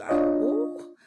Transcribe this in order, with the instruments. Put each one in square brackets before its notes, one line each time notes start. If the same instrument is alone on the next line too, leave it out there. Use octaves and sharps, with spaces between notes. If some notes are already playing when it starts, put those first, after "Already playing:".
[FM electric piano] D4 F4 C#5 D#5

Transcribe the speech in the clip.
I, ooh,